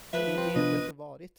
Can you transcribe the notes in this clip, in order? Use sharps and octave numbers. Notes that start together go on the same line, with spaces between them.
F3 B4 E5
C4
C3 B3 D4 D#5